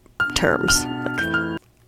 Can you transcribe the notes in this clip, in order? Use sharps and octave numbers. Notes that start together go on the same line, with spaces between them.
B2 B3 D4 F6
B2 B3 D4 F6
F2 E3 A3 E4 G6
F6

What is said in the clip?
terms, like